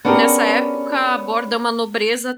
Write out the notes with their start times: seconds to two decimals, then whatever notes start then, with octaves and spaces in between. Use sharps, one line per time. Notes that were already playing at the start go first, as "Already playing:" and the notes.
0.05 B3 C#4 D4 G4 G#4 A#4